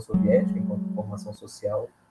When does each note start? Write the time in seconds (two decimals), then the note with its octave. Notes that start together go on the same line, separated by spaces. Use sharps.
0.14 F#3 G#3